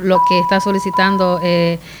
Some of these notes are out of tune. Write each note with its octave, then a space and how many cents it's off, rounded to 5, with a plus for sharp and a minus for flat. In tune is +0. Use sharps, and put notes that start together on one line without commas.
B5 -10
B5 +15